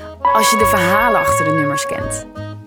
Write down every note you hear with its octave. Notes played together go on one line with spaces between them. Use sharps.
C#5 B5